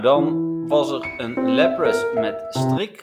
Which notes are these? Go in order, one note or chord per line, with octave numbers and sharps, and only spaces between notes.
E3
E4
C#7
C4
E5
A#4
E5
C3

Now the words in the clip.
dan was er een Lapras met strik